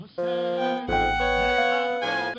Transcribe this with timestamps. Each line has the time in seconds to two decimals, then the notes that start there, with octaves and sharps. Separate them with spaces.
0.18 F3
0.58 B3 G5
0.88 A1 F2 G#2 F#5 G5
1.20 B3 C#5
1.58 F5
2.02 A2 F3 G#5